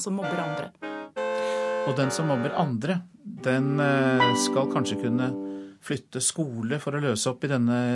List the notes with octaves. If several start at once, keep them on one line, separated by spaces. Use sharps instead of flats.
D#3 B3 D4 D5 F5
G#3 C#4 D#4
A3 F4 C5
F#2 F#3 G#4 A#4 D5
B3 G4
G2 B5